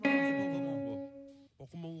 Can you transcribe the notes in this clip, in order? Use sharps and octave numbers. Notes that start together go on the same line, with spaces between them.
C#4